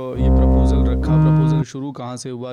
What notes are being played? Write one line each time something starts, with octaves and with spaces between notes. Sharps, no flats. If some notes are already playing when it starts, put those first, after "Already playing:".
C2
D#3